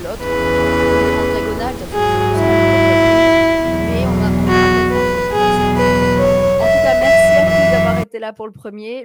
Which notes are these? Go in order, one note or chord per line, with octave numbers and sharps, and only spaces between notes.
E2 C#3 E3 B4
G#2 F#3 G#4
E4
E2 B2 F#3
F#4
B4
E2 B2 F#3 G#4
B4
C#5
E5
F#2 E3 E5
E5